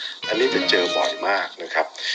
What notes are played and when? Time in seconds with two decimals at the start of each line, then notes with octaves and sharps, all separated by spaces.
0.24 B4
0.33 F4
0.43 A#4
0.52 C#4
0.62 D#5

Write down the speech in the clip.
อันนี้จะเจอบ่อยมากนะครับ